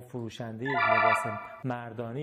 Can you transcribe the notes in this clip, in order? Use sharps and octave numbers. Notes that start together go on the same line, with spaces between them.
E5 F5 A5 B5 D6